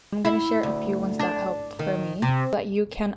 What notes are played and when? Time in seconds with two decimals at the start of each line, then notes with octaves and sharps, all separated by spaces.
0.25 E4
0.63 D2
1.19 D4
1.79 D#3
2.22 C3